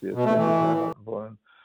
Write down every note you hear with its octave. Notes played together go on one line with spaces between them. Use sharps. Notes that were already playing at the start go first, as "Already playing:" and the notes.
B2
A3
E3